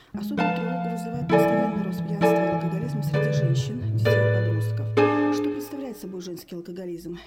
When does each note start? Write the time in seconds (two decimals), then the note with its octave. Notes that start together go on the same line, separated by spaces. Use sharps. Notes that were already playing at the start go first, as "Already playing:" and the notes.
0.14 G#3
0.37 F3 B4 F5 A5
1.14 D3
1.22 E3
1.29 F3 E4 A4 D5 G#5
1.45 F3
1.53 G#3
1.76 F3
1.98 E3
2.21 F3 E4 A4 D5 G#5
2.52 E3
2.83 D3
3.07 E3
3.13 D3 G#4 B4 D5
3.37 C3
3.60 B2
3.82 A2
4.05 A2 G#4 B4 D5
4.97 D4 G#4 C5 G#5